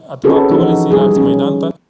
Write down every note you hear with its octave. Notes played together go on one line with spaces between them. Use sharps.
C4 C#4 F#4 G#4 A4 B4
E3 F3 D#4 F#4
G3 G#4
C#4